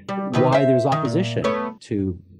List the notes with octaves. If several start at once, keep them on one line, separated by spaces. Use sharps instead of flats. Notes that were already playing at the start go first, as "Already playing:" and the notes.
G3
C3 D#3 B4
C5 E5
D#3
A#2
A3 B3 C#5